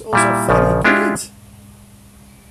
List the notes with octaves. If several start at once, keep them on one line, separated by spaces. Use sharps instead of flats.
A#2 G3 E4
A#1 C#3 F3
G#3 D4 E4 F4 G4